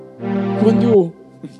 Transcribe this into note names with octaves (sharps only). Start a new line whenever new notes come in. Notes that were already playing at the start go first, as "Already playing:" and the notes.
A#2 G3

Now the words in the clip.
quando